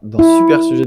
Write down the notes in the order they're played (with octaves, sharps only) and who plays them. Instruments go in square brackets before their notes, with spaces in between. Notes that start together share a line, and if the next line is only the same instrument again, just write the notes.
[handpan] E4